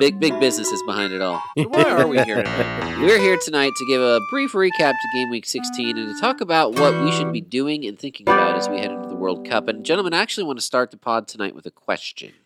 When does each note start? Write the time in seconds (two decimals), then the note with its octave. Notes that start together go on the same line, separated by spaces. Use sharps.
0.08 G3
0.29 D#4 F#4 G4 E5 B5
0.64 F#4 B5
0.98 F6 G6 C7
1.30 G#5 A#5 B5 C#6
1.73 F4
1.90 B3
2.18 G#5
2.45 A#1
2.81 E2
3.19 B4
3.65 D6
4.70 A5
5.57 B3
5.83 D4
6.76 E3 G3 F#4
8.27 G3 B3 G4 D5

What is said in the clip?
Big big business is behind it all. Why are we here tonight? We're here tonight to give a brief recap to game week 16 and to talk about what we should be doing and thinking about as we head into the World Cup. And gentlemen, I actually want to start the pod tonight with a question.